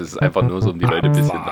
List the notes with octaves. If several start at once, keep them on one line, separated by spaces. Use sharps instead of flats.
D3
B2
A2
B2
D3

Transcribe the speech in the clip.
Es ist einfach nur so, um die Leute ein bisschen.